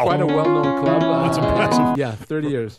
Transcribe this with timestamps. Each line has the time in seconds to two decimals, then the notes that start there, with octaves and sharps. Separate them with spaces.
0.10 D3
0.28 C#4
0.45 F4
0.63 C#4
0.86 E3
1.01 C#4
1.42 G#3
1.56 G#4
1.71 B3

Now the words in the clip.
it's quite a well-known club. That's uh, impressive. yeah, 30 years.